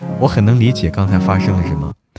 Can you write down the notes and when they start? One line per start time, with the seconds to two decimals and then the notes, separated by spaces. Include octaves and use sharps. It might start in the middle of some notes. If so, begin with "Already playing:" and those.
Already playing: C#3 F3
0.08 G#2
0.28 C4
0.47 F#3
0.66 G#2
0.85 G#2
1.05 D#3 F#3 C#4
1.25 G#3
1.44 C#3
1.64 C#3